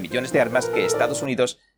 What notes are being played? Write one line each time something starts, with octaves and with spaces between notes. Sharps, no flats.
F3 C5
A#2
F3 B4
A#4
A#2 A4
A#4
D#3 D5